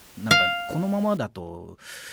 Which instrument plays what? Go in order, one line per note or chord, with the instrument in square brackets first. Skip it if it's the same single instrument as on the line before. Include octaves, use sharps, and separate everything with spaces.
[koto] F5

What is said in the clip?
なんかこのままだと